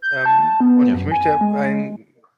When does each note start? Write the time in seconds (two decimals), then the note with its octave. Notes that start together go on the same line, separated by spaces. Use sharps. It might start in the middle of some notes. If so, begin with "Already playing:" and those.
0.02 G6
0.26 A5
0.60 B3
0.94 F#2
1.12 G#5
1.41 G#3